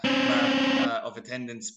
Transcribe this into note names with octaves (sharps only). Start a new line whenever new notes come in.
C4 C#4